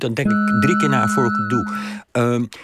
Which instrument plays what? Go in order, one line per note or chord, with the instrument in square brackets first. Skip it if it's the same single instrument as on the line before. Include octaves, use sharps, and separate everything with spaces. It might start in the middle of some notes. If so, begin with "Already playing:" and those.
[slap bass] G#3 [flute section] E6 F#6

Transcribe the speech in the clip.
dan denk ik drie keer na voor ik het doe. Um,